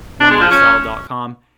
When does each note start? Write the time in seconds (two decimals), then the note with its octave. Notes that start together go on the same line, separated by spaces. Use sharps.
0.20 D4
0.31 G#3
0.41 F3
0.51 C#4